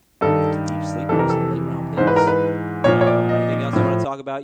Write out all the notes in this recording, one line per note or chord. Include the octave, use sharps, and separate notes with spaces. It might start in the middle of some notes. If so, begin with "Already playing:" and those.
G2 D#3 A4
F2 C3 E3 A4
A#4
A4
G#2 E3 C5
B4
A#4
B4
A#2 F3 C#5
C#5
D5
D#5
A2 F3